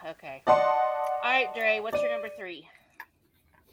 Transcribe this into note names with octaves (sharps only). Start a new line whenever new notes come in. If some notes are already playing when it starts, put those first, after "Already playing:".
D5 D#5 F#5 A5 C6
D5 D#7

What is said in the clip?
Okay. All right, Dre, what's your number three?